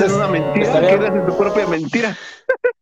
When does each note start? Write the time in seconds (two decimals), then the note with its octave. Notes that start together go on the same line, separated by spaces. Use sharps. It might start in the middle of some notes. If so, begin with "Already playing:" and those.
Already playing: F#2
0.09 B2 D3
0.25 F#3
0.41 C#4
0.58 E2
0.73 B2
0.89 F#3
1.05 C#4
1.21 E2
1.37 G#3
1.53 D4